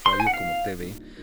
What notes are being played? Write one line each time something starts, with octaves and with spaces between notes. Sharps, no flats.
C6
C5
G#5
F#5
F5